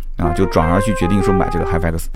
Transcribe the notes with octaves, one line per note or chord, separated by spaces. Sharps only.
F4
A#4
A#4
C5
G#4
G4
G#4
G4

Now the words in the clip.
啊，就转而去决定说买这个 HiFX。